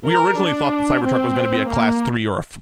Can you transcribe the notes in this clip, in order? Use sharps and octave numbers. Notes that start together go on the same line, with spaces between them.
A#4
D4
C4
A#3